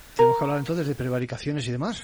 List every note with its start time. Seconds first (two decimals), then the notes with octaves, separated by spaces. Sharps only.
0.19 A#4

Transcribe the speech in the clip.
Tenemos que hablar entonces de prevaricaciones y demás.